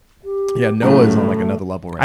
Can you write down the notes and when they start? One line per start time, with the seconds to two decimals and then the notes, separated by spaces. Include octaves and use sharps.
0.24 G4
0.82 A2 C#3 F#3 A3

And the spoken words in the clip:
Yeah, Noah is on like another level right now.